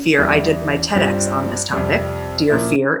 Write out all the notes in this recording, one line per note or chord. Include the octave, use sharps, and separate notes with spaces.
E2 E3 G3
G2 G3 C4 F4
F2 C3 G3
A#2 F3 A#3 E4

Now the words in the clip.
fear i did my tedx on this topic dear fear